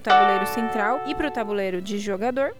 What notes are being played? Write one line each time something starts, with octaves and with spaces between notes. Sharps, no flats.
F#4 A4 D5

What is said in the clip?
tabuleiro central e para o tabuleiro de jogador.